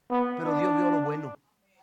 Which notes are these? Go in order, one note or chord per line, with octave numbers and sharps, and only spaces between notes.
B3
D4